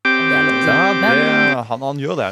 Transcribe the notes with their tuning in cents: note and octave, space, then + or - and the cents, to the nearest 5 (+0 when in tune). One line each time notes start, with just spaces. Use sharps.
C4 +0 G4 +0 D6 +0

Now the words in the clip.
om det er lov å si. Ja, det, Men han, han gjør det.